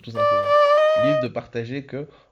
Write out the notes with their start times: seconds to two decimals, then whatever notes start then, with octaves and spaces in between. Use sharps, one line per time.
0.17 D5
0.47 D5
0.78 D#5